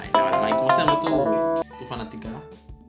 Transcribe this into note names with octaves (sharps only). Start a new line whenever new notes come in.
C3 E4
F4
E4
F4
E4
C3 G#3
C#3
E3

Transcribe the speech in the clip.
ahora Mai, ¿cómo se llama tu, tu fanática?